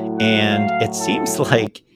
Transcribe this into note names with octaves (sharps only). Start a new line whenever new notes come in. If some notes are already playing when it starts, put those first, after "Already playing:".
Already playing: A2 F#3
F#5
F5
A4